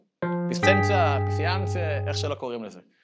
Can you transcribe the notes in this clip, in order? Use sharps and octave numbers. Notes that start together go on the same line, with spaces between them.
F3 C5
G2 G#4 G5 B6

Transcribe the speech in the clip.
מפיסצנצה, פיסיאנצה, איך שלא קוראים לזה,